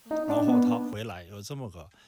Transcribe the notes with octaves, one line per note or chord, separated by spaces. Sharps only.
D#4
D4
B3